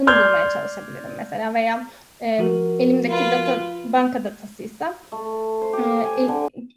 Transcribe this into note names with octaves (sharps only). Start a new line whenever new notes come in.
D5 C6 F6 G6 G#6
F3 F#4 A#4
F4 B4
A3
C5
G4
G#5
D3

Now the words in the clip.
bunu bulmaya çalışabilirim mesela veya e, elimdeki data banka datasıysa e,